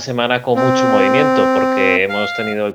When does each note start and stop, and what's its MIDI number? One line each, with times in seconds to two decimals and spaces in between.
0.55 1.96 60
2.09 2.52 77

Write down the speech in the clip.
semana con mucho movimiento porque hemos tenido el